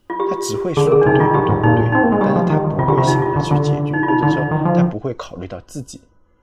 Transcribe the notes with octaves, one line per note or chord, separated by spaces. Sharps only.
F4
G4
D3 G#4
A#4
G#4
D4
C3 D#4
D#3 F4
D3 G4
G#2
A#2 D#4
C4 D#4
A#3
G#3
G3 G4
F3
D#3
C3 F4
D3 G4
C3 F4
D#4
F4
D3
D3
D#4
F4
D#4
D3 D#4
D#3
F3